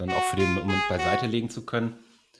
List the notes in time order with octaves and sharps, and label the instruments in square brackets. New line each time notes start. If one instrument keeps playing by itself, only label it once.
[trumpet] F#4
F4
G#4
F#4